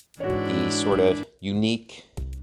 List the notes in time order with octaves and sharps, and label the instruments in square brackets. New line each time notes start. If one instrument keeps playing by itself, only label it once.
[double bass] G#2 [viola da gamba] E3 D4 E4 [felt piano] F#4 C#5